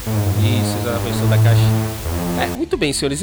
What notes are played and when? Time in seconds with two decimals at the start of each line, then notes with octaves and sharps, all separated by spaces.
0.07 A2
0.15 G#2
0.26 F#2
0.36 G#2
0.89 G#2
0.94 G2
1.10 A2
1.24 A2
2.05 E2
2.13 F2